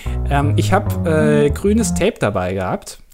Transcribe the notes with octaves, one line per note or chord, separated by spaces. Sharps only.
B1
G#2
F#2
A3
D#2
F3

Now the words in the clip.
Ähm, ich habe äh, grünes Tape dabei gehabt.